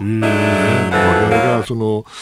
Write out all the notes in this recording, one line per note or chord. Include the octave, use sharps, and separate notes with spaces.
F#3 G#3 A3 D4 E4
B2 E3 F3 A4 F#5
A2 F#3 A#3